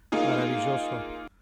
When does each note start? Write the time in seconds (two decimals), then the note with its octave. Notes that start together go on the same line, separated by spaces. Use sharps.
0.12 A#3 D#4 F4 G#4